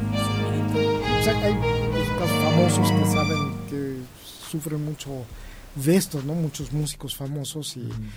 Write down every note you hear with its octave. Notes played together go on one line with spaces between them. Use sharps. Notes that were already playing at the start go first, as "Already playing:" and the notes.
Already playing: G#1 G#2 D#3 A#3
D5
A#4
A#1 G#2 D#3 G#4
A#4
B4
G#2 D#3 F#3 A#3 D5
B5
D6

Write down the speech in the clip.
zumbidito, ¿no? Sí, pues hay, pues, casos famosos que saben que sufren mucho de esto, ¿no? Muchos músicos famosos y,